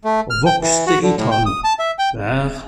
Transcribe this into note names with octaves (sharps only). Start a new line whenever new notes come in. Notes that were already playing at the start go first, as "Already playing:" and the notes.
A3
F6
G5
E3
F#4
D3
A2
G5
D#6
A5
E5
G5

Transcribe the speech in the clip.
og vokste i tall hver